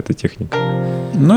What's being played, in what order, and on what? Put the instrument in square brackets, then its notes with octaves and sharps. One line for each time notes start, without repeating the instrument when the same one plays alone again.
[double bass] C3 F3 [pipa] D4 A#4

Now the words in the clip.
эта техника. Ну,